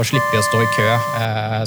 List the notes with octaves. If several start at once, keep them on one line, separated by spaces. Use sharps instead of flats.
D5 C6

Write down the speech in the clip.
og slippe å stå i kø eh,